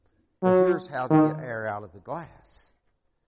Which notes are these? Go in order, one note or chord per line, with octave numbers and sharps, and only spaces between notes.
F#3
D#3